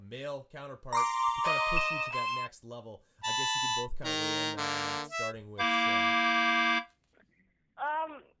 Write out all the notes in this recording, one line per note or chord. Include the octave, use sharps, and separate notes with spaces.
A#5 C6 D6
D#5
E7
C6
A5 B5
D#3 A#5
D3 A#3
E5
A#3 E4 F5 D6 G6